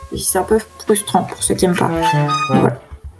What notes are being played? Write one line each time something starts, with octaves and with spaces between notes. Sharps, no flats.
E3
A5
D3
D#6
C3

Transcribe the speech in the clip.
c'est un peu frustrant pour ceux qui n'aiment pas. Et voilà.